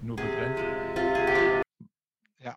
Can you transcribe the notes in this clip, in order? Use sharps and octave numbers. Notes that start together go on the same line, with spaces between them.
C3 G#4
F3 G#3
C3 F4
G#4
G4
F3 G#3 F4